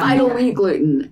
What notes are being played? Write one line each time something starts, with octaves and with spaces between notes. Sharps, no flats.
C#4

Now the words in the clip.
vital wheat gluten.